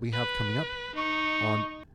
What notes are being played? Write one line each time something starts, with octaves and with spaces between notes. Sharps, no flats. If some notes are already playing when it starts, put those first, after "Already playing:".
B4
D#4 D#5 C#6